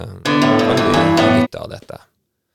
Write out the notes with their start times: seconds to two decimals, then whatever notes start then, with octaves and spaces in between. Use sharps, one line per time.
0.25 D3 B3
0.42 A2
0.48 A4
0.59 G2
0.71 E4
0.77 E2
0.94 G2 E3
1.17 A2 B3